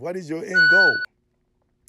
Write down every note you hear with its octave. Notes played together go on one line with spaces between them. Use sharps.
F#6